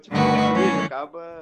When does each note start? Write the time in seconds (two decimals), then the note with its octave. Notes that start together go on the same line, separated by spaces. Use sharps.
0.10 G2 D3 D#3 A3 F#4 B4
0.51 E3 F#3 G#3 C#4